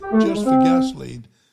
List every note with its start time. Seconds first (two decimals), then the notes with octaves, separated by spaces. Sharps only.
0.01 G4
0.12 A3
0.23 E4
0.35 G#3
0.46 C4